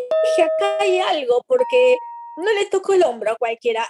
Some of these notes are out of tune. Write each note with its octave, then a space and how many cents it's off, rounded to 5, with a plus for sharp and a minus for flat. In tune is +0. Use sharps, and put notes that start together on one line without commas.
D#5 +40
A#5 +15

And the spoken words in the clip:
dije, acá hay algo, porque no le tocó el hombro a cualquiera.